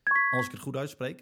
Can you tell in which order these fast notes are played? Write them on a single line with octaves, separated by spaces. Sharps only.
G#6 C#6 B6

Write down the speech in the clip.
als ik het goed uitspreek.